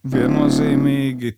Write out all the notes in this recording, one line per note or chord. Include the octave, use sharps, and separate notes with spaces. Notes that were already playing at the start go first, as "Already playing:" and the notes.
D1